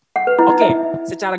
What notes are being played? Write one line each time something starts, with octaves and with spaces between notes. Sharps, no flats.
F#5
B4
E4
D#4
E5